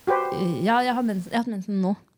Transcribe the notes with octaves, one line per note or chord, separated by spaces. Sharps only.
F#4 G4 B4 C5